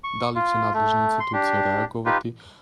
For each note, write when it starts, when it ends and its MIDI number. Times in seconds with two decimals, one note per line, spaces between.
0.04 0.30 85
0.35 0.73 65
0.74 1.20 57
1.20 1.32 84
1.33 1.85 62
1.33 1.85 67
2.05 2.18 63
2.05 2.18 65
2.05 2.18 67
2.05 2.18 71